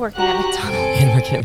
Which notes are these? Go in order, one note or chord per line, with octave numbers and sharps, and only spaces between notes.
F#4 G4 A#5 F#6
C4 A4 G#5 D7